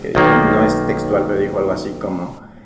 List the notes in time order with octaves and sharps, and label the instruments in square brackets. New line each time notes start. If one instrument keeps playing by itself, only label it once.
[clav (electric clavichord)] B1 D#3 A#3